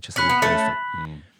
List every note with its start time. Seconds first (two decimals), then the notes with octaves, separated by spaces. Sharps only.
0.16 C#4 B5 F#6 B6 F#7
0.30 B3
0.42 A3 C#4